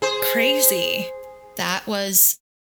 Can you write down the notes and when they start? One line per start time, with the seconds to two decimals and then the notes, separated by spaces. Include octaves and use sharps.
0.02 G#4 C5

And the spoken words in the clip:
Crazy. that was